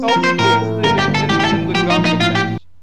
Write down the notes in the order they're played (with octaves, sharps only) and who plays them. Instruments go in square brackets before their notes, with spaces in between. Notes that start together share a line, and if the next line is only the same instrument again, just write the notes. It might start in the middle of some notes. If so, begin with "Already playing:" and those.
Already playing: [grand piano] C4
[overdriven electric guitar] A#4
[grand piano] F3
[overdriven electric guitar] C5
[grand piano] A2 [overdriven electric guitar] A#4
[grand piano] A3
[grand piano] G1 [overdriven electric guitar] A#4
[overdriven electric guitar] G4
[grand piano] G1
[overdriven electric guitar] A4
[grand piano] A1 [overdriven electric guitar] G4
[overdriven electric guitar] G4
A4
[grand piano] A1
[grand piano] F3 [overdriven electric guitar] G4
[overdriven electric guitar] D#4
[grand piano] A#1
[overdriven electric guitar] D#4
[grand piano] A2 [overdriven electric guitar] F4
[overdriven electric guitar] G4